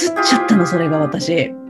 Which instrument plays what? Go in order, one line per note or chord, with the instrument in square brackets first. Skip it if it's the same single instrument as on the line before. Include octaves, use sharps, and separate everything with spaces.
[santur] F4 G4 G#4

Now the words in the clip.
ちゃったのそれが私